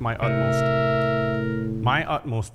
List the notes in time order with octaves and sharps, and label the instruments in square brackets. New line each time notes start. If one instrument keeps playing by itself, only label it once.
[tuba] A2 [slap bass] C3 [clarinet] A#4 [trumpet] E5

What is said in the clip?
my utmost my utmost